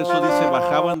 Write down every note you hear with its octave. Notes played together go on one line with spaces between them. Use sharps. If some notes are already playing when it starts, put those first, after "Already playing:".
Already playing: F3
F4
F4
D4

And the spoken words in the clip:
eso dice bajaban